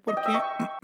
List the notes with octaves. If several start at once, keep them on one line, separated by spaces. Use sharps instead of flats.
D#5
G5
E5
C#6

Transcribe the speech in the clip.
Porque